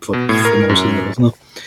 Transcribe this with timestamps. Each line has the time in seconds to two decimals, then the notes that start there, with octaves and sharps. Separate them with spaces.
0.13 B2
0.29 A2
0.45 A#4
0.69 F#2